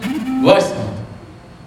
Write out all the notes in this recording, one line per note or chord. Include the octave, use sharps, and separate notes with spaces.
G3
C4
D#4
A3
C4